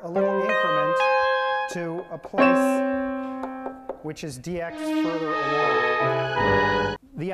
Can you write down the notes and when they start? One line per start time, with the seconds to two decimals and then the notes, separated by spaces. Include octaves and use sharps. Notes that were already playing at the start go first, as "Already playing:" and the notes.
0.16 G3 C5
0.49 D#5
1.00 G#5
2.38 C4 C#5 E7
4.67 D#4
5.26 A4 D#5 G#5
5.61 B2
6.00 C3 E4 G#5 F#6
6.36 G#1 G2 B4 A#5